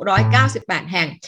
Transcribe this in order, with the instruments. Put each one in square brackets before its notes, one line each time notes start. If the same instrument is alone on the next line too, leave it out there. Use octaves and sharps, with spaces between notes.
[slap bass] A2